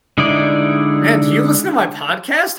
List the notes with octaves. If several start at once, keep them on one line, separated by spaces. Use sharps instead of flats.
D3 G#3 D#4 E4 D5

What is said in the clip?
Man, do you listen to my podcast?